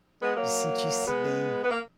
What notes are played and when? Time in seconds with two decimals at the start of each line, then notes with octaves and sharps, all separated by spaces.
0.22 G#3 B3
0.36 F#3 A#3
1.07 G#3 B3
1.63 B3
1.71 A#3